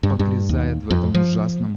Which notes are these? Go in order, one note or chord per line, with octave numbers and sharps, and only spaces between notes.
G2
G2
D#2
F2
F3